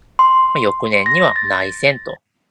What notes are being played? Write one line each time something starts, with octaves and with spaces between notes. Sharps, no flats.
C6
A#6
A6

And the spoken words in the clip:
まあ、翌年には内戦と。